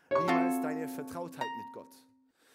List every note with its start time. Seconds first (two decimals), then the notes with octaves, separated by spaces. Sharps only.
0.11 C#5 C#6
0.28 C4 F4 F#4 A4
1.41 A#5